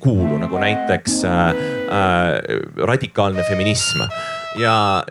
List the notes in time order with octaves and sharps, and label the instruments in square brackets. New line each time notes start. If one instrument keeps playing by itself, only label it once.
[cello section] A3 C4 [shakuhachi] E5
[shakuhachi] D#5 [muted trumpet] F#5
[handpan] A#3 C4 D#4
[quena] B4
[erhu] D#5
F6
E5
E6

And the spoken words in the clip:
kuulu, nagu näiteks äh, äh, radikaalne feminism ja